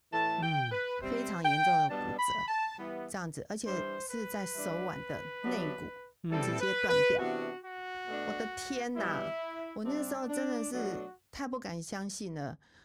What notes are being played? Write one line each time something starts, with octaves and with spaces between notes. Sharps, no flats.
A2 E3 A3 A5
G5
B4
C3 G3 C4 C5
G5
B2 G3 B3 D4 A5
B5
A5
E3 G3 B3
E3 G3 D4 C5
B4
E3 G3 D4
C3 F#3 B3 D4
C3 E3 G3 C4 A4
B4
B4
C3 E3 B3 D4 F#4
F#4
B2 A3 D4
B2 G3 B3 E4
C3 G3 C4 D4
D4
B2 F#3 A3 D4 F#4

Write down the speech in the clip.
嗯非常严重的骨折，这样子，而且是在手腕的内骨嗯，直接断掉。我的天哪！我那时候真的是太不敢相信了，